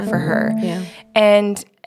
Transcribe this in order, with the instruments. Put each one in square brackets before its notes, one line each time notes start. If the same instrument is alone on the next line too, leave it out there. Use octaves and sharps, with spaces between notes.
[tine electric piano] A3
C#3
D#3
A3